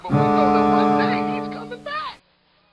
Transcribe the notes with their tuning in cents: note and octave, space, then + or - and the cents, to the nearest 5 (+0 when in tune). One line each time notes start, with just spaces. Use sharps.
D3 +0 G#3 +10